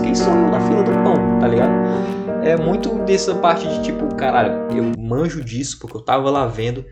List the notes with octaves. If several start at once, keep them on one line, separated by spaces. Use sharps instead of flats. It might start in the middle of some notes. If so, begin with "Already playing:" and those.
Already playing: A#2 F#3 A#3 D4
F#3 A#3 D4
A#2
F#3 A#3 D4
A#2
F#3 A#3 D4
G3
A#3 D#4
G3
A#3 D#4
G3
A#3 D#4
G3
A#3 D#4
A#2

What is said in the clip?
Quem sou eu na fila do pão, tá ligado? É muito dessa parte de tipo, caralho, eu manjo disso porque eu tava lá vendo.